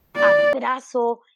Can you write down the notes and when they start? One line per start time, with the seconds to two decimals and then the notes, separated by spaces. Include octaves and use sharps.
0.16 D5